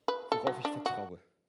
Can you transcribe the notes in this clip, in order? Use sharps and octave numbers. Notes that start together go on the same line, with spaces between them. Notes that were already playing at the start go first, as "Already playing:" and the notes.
B4
A4
F#3
D4
F#4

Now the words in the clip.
worauf ich vertraue.